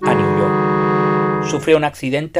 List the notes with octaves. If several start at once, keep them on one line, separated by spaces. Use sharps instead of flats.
D3 E3 G3 D#4 F#4 G#4